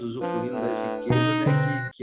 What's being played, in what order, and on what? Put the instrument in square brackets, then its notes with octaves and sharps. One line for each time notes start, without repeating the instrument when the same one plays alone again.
[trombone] F3 [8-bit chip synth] D4 B4
[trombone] A2
[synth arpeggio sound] B2 [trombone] D#4
[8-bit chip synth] B2 F#6 A#6 [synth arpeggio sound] D3 B4 [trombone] C4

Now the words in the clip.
usufruindo das riquezas né, que, que